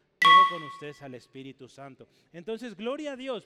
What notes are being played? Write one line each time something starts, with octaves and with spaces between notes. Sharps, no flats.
C#6 B6